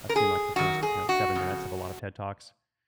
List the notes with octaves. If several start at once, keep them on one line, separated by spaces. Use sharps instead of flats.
A#4
G#4
F#2 D#3 F#4
G#4
F#4
F2 C#3